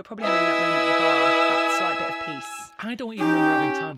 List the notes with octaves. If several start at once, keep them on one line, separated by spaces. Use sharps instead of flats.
E4 B4 D#5 E5 G#5 E6
C#4 D#4 G4